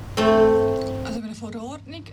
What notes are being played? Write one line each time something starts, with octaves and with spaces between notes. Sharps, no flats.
A3 C4